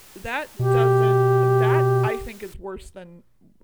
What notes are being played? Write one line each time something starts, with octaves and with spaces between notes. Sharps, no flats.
B2 G4